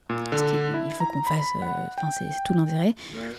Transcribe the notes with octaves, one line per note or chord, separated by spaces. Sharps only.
A#2
D3
E4
A#5
B5
F#5
G5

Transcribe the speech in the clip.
Parce qu'il faut qu'on fasse. Enfin, c'est tout l'intérêt.